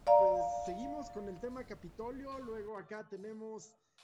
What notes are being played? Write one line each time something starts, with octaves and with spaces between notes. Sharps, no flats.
D5 F5 A#5